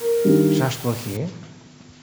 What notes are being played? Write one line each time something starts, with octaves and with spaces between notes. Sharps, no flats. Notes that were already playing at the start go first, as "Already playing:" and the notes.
Already playing: A#4
G2 D#3 G3